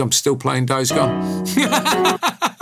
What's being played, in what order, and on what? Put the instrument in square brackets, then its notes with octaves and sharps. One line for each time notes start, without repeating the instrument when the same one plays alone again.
[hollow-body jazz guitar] F#2 E4 D#5 [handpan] D#3 F#3
[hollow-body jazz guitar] D#5
[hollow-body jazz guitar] F#3 C#4 F#4 [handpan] G#4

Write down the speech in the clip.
I'm still playing Days Gone.